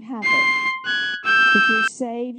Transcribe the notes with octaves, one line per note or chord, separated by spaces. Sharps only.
C6 C7
F#6 G#6
E6 G6